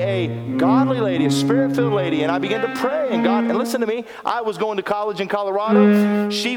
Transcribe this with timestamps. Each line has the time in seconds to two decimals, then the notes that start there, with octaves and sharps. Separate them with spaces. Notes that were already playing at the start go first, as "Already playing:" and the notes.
Already playing: A#2
0.47 C3
1.12 C#3
1.76 C#3
2.42 C4
3.08 A#3
5.67 G#3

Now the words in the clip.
a godly lady, a spirit filled lady. And I began to pray. And God, and listen to me, I was going to college in Colorado. She